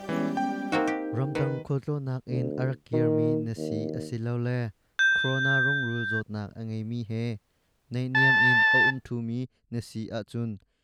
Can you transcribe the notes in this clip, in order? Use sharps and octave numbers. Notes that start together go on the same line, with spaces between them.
E3 G#3 B3 C#4
G5
A#3 C4 D#4 F#4
G4
D#3 B4
D2
D#3
D#2
G6
A5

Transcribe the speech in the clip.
Ramdang kholto nak in arakir mi nasi asilo le. Corona rong rule zot nak angai mi he. Nei niam in o um thu mi nasi achun